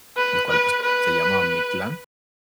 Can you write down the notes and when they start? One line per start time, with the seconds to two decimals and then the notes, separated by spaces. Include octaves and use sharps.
0.16 B4
0.50 B4
0.83 B4